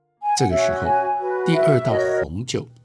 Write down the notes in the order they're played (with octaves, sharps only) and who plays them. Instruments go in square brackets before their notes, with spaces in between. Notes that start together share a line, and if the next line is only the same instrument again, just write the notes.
[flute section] G#5
F#5
C#4 F#4 C#5 E5
G#5
F#4 B4
E5
F#4 A#4 C#5 D#5